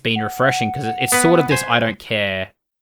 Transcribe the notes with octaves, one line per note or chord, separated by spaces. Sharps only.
F#5
B3 B4
C5 G#5